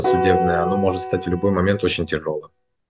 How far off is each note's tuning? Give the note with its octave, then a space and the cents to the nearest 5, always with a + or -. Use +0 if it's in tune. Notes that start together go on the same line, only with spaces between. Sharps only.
F#4 +20 B4 +15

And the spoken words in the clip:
судебное, оно может стать в любой момент очень тяжелым.